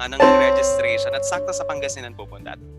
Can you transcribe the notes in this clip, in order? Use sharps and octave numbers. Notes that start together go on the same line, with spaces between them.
C4 C#5 A5